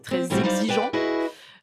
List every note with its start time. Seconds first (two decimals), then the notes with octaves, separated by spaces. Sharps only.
0.11 C4
0.30 A2 C3 E3 G3 C4 F#4
0.43 G3 D#4 C5 D5 F5
0.69 B4 D5 G5
0.93 E4 F#4 G#4 B4 D#5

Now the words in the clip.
très exigeant.